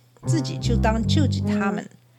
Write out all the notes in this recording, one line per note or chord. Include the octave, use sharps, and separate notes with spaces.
C3
C2
G1
G#3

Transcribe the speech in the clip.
自己就当救济他们，